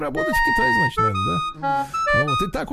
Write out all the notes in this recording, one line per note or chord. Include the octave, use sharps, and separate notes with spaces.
D#5
A#5
A#5
A4
D#6
C#4
E6
D5
D#6